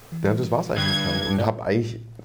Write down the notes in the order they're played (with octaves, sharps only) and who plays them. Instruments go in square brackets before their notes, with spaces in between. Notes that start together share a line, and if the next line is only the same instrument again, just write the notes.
[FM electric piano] E3
[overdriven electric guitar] G2 [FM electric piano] D3 B5 F#6 [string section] G#6